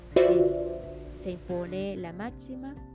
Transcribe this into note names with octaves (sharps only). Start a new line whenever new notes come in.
F4 F#4 B4 C5 D5 E5